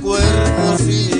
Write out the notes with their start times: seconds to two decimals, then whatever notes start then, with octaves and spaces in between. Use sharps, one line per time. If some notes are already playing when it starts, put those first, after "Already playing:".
0.23 A2
0.57 F3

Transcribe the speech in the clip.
cuerpo sin